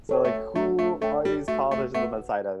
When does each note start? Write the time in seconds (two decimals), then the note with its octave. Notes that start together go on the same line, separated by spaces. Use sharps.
0.09 A4 C#5 G5
0.25 A3
0.55 A3 D4
0.79 A3
1.01 A3 A4 C#5 G5
1.25 G3
1.48 A3 F#4
1.71 A3
1.94 A3 B4 F#5